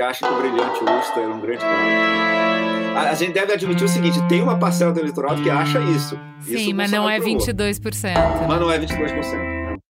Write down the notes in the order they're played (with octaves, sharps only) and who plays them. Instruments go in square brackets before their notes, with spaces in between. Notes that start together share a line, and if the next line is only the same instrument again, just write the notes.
[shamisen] F#3 B3
G4 A#4
D#5 E5 A5
[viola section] F3 A3 E4 C#5 D5 E5
[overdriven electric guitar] F3
D3
[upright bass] B1 G#2
[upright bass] D#2 D#4 [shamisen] E3
[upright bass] E2 G#3 [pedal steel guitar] C4 E4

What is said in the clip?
acha que o brilhante Usta era um grande cara, entendeu? A, a, gente deve admitir o seguinte: tem uma parcela do eleitorado que acha isso. Sim, isso mas não é 22%. Né? Mas não é 22%. É.